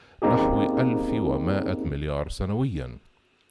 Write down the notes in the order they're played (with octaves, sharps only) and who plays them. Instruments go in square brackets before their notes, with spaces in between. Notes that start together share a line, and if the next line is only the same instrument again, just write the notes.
[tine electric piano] A#3 C4 C#4 D#4 G4 G#4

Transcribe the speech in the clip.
نحو 1100 مليار سنويا.